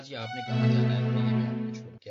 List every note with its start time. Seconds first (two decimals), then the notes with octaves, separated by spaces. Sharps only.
0.17 F#5
0.45 B2 A3 E5